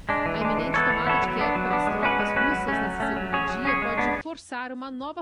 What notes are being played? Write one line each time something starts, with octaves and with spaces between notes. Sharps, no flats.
G#3 D4
E3
G#3 D4
E3
B3 E4 A4 C#5
E3
B3 E4 A4 C#5
F#3
B3 D4
F#3
B3 D4
G#3
C#4 F#4 B4
G#3
C#4 F#4 B4
F#3
A3 C#4
F#3
A3 C#4
F#3
C#4 G#4 C#5
F#3
C#4 G#4 C#5
G#3
B3 D4